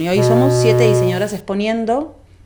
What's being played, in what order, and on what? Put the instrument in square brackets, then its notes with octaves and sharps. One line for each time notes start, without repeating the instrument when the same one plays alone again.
[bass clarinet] B2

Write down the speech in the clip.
Y hoy somos siete diseñadoras exponiendo